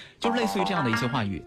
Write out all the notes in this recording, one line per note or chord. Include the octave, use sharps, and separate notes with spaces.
G2
G2
G2
G3
A#3